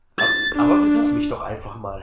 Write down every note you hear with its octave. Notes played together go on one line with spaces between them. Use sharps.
A6
D4